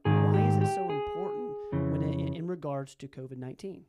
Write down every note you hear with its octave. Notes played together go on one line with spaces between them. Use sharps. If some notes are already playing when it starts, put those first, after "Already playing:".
G#2 D#3 G#4
G4
G4
G#4
F2 C#3 E3